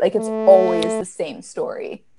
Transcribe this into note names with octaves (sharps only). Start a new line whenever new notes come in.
A3